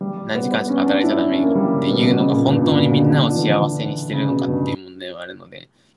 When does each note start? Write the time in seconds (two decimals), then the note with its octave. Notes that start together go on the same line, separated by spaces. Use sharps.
0.01 G3
0.35 B3
0.52 B3
0.69 C#4
0.86 D4
1.03 E4
1.17 D4
1.29 C#4
1.43 A#3
1.55 G3
1.72 C#3
1.90 B2
2.02 B2
2.07 C#3
2.19 C#3
2.32 A#2
2.45 G2
2.59 A#2
2.76 B2
2.93 C#3
3.10 D3
3.36 E3
4.13 C#3
4.31 B2
4.47 G2